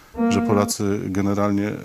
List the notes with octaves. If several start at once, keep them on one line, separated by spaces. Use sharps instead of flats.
A#3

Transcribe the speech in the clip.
że Polacy generalnie